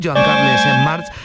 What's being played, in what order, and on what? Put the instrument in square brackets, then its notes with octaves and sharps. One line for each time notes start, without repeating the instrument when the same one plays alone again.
[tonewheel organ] G3 A3 [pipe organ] C5 C#6 [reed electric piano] D5 [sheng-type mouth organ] G#5